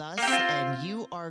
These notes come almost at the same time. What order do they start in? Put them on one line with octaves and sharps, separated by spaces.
A#3 G4 C4 F4